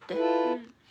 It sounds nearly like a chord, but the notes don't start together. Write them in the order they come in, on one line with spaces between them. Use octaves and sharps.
B4 E4 A4 F4